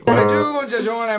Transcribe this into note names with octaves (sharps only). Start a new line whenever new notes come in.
A#3
A#2
G#2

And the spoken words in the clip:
これ15日はしょうがない。